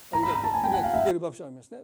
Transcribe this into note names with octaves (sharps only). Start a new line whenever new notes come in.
A#5
B5
A#5
A5
G#5
G5
F#5
F5
E5